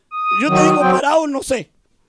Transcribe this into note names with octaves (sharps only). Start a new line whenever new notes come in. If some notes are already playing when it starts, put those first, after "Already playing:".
D#6
D#3 F#3
F#3 C4 G5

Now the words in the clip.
yo te digo parado, no sé.